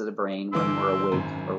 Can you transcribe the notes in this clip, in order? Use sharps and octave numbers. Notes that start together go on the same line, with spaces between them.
G1 E3 C6 D6 E6
G#1 F#2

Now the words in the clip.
of the brain when we're awake or